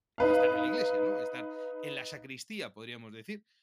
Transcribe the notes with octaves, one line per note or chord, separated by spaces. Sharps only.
D#4 B4 F5